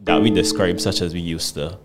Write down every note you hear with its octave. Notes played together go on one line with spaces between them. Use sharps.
A3 D#4 A4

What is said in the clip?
That we describe such as we used to.